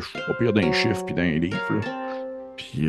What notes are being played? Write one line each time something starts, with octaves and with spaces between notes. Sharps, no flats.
C5 F5
F#3
A#4 C#5 F5
C4 A5